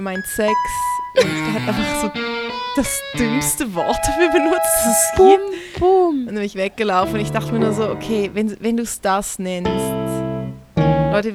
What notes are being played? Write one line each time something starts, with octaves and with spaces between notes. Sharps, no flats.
G#6
B5
D#3
B2
D4
A#3
B4
C#5
D3
E5 G#5
D2 E4
G#2 G3 D#5
C2 A2 E4 A4
C#2 D#3 E3 A#3 C#4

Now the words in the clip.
meint Sex und hat einfach so das dümmste Wort dafür benutzt, das Bum, gibt. bum. Und dann bin ich weggelaufen und ich dachte mir nur so, okay, wenn, wenn du es das nennst, Leute,